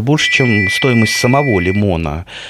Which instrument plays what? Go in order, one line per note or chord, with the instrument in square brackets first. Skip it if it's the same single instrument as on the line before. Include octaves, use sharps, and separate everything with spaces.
[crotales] B6 D7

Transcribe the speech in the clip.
больше, чем стоимость самого лимона.